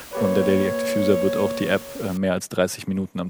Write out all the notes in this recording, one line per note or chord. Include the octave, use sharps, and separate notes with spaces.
A#3 G4 B4 C#5